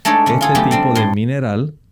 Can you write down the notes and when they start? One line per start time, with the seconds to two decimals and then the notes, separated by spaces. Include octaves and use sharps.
0.05 G#3 A3 D4 D#4 A4 C#5
0.26 D3 C#4
0.41 F4 G#4 A4
0.55 F#3 A3 B3 G4
0.71 G3 C4 D4
0.95 A2 C6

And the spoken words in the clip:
este tipo de mineral